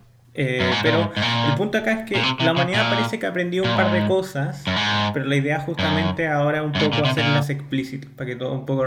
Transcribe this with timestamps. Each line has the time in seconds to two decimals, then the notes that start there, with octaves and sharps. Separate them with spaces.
0.60 F#2
0.71 G#2
0.85 A#2
0.96 G#2
1.17 G#2
1.22 A#2
2.15 A#2
2.23 C3
2.40 C3
2.56 C#3
2.74 A#2
3.64 A#2
3.76 G#2
4.67 F#2
4.76 G#2
5.79 F#2
6.75 F#2
6.79 G#2
6.93 A#2
7.05 C3
7.18 A#2